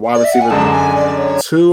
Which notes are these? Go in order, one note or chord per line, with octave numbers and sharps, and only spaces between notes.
D5
E5
F#5
G#5
F#2 D3 G#3 D4 A5
G#5
D5
C#5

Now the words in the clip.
wide receiver two